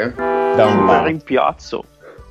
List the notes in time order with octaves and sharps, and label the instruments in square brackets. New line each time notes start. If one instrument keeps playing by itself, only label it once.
[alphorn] E3 [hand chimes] B3 [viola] G4
[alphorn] A#2 [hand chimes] A#3 F4 G#4 [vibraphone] F#4 A5 C6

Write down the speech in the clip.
Da un super lato. rimpiazzo.